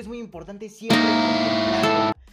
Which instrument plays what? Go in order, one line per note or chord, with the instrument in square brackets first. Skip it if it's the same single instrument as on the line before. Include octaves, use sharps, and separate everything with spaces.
[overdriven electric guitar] G#2 E4 [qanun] A#3 D#4
[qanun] A4